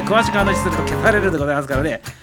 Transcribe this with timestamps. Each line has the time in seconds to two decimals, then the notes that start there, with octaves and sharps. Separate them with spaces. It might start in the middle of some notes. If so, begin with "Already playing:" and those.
Already playing: C#2
0.18 A#5
0.32 C#2
0.46 C5
0.74 C#3
1.17 F3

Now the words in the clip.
詳しく話すると消されるでございますからね。